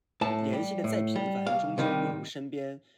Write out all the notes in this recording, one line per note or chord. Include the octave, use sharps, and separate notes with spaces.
A2 A5
G3
A2
G3
C2 F5
C3 D#3 G3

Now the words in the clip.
联系的再频繁，终究不如身边